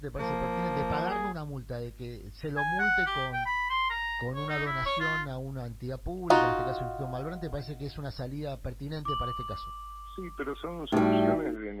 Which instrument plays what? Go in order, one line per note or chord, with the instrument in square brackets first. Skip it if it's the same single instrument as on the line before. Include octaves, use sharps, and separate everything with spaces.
[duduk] F3 [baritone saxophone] A#3
[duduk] G#4
[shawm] G#5
F#5
G4
G5
B5
C6
A#5
C#5
D#4
E4
C#5
F4
[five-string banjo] D#4 F4 F#4
[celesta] D6 F#7
[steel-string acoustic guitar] A2 G3 [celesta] D#4 F#4